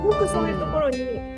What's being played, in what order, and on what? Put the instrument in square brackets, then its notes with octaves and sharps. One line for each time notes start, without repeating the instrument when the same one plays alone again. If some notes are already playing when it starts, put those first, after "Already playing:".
Already playing: [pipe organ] D#2 D3 A3 D4 [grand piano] A5
[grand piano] D5
A4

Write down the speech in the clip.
ごくそういうところに、